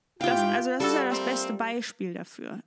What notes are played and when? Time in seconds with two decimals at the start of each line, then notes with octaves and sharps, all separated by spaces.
0.21 E3 F4 G4 F5 G5
0.80 G3 F#4 A4
1.10 A3 A#3 C4